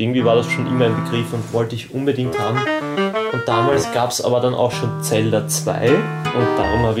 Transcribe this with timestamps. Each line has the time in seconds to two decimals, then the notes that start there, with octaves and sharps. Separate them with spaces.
0.19 C3 E3
2.22 E2
2.34 G#4
2.55 G#4
2.66 D#4
2.80 D3
2.96 G3
3.13 A3
3.29 A#4
3.50 F4
3.69 E2
3.83 A#3
4.73 D#3 G3
5.87 A3 F4 F#4
6.25 B3 G#4 B4
6.38 D#3 D#4 G4
6.63 D2 A#5